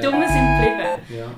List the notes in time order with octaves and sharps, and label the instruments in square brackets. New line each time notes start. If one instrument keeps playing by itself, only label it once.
[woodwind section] E4 G#5 [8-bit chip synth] F#5
[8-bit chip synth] G#1 D3
C5 A5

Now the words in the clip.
Dummen sind geblieben. Ja.